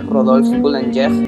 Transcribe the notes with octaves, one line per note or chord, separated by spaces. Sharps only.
A3
A#3
B3
A#3